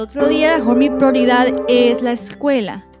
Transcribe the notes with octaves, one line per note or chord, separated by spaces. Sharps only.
C4 G#4 A4 D5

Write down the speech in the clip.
otro día, a lo mejor mi prioridad es la escuela.